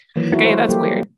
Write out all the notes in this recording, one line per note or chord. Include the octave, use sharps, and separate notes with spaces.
D#3 E3 F#3 A#3
G#3 E4 F#4
C5
F#3 G3 A#3 G4 A4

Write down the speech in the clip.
okay, that's weird.